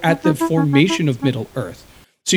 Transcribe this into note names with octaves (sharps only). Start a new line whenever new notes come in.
C#4
D#4
E4
C#4
C#4
E4
C#4